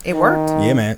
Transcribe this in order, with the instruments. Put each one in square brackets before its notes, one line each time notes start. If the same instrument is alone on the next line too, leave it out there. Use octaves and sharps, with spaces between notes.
[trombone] D#3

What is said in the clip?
It worked. Yeah, man.